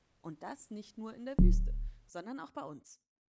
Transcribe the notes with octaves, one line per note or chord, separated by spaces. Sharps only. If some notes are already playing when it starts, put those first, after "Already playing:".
D1